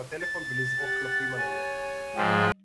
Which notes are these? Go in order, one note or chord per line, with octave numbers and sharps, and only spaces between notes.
A6
G4 F#5
C#5 G#5
G#2 F3 G5